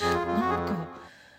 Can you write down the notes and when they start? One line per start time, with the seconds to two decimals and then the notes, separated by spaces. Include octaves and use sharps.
0.01 F2 G#4
0.14 F4
0.21 F2
0.27 F4
0.40 F2 F#4
0.50 G#4